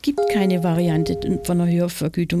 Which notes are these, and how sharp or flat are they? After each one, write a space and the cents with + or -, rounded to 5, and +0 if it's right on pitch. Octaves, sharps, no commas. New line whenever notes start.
G#4 -30 F5 +0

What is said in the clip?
gibt keine Variante von einer Höhervergütung.